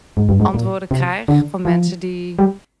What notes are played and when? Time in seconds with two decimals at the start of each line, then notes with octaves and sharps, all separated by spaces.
0.17 G#2
0.29 G2
0.40 G#2
0.54 A#2
0.91 C3
1.28 D3
1.65 F3
2.39 G3